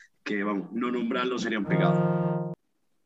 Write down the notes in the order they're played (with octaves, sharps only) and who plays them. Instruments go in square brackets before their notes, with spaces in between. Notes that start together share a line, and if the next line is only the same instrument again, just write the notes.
[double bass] D#3 F3